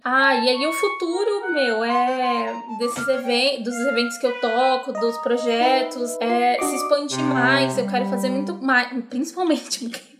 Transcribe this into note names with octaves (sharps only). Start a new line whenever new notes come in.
A5
C#6
A#4
F#5
C6
C5
C6
A#5
A5
D6
F6
C#5
G5
F5
B4
D#5 A#5
D#4 B4 E5
F4 C7
D4 F#4 D#5 D6
C3
G3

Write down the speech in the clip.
Ah, e aí o futuro, meu, é desses eventos, dos eventos que eu toco, dos projetos, é se expandir mais. Eu quero fazer muito mais, principalmente